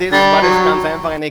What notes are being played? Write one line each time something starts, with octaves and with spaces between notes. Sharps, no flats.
D3 G3
F#3